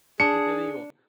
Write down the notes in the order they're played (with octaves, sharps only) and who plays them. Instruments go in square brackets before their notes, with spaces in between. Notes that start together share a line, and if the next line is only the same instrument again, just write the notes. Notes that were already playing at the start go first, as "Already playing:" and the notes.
[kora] D4 [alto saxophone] G#4 [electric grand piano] C#7